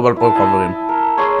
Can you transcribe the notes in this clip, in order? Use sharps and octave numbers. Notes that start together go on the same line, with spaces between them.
E4 A5
E4 D#5 G#5 A5
A#4
G#4 C#5 D#5 C6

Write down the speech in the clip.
בא לפה עם חברים?